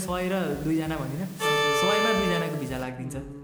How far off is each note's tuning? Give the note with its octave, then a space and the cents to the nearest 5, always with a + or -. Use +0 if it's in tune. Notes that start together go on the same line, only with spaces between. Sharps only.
A4 +0 D5 +0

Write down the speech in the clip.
सय र दुईजना भनिनँ सयमा दुईजनाको भिजा लागिदिन्छ।